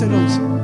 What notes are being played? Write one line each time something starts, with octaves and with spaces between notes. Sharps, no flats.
C4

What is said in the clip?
el 11.